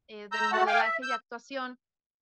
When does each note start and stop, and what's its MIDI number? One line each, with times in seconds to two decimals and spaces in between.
0.32 0.51 82
0.32 0.51 88
0.32 0.51 91
0.52 0.64 57
0.52 0.64 66
0.52 0.64 78
0.52 0.64 81
0.67 0.81 77
0.67 0.81 79
0.67 0.81 80
0.67 0.81 86
0.82 0.97 76
1.03 1.15 88
1.03 1.15 91